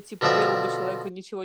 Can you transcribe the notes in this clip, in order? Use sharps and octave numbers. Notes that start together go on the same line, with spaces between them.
B2 D3 F3 C4 E5